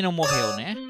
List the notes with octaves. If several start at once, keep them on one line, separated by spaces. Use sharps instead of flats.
C#5 D5 F#5 A5 D#6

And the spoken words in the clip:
não morreu, né?